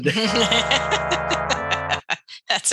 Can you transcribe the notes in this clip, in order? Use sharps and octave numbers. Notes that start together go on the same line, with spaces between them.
D2 C#3 E3 D#5 F5
F2 D3 D5 E5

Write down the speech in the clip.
day. that's